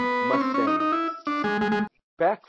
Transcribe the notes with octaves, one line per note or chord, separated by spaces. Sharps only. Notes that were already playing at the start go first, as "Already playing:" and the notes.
Already playing: B3
C#4
C4
C#4
D#4
D#4
E4
D4
G#3
G#3
G#3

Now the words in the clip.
Mustangs, back